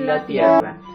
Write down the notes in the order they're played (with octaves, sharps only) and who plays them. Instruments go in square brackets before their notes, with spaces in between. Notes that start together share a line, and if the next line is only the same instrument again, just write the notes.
[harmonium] C#4 E4